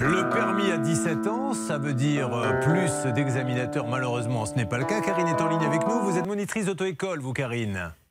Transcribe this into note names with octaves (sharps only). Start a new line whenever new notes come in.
A2
B2
A2
B2
C3
D3
E3
E3
G#3
A3
B3